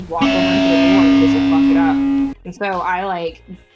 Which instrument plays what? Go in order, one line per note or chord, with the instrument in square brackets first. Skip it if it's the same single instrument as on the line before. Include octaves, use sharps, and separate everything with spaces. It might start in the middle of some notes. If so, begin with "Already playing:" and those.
[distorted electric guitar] C#4 E5